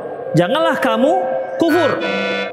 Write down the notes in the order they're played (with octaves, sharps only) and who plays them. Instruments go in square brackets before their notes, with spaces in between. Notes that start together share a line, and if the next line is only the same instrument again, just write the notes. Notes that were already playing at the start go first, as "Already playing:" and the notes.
[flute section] C5 F#5
[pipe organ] A2 F#6 [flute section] B4 D#5
[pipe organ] G3 B4 [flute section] D4